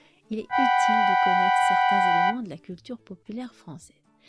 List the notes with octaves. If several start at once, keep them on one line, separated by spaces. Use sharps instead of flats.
F#5 G5 B5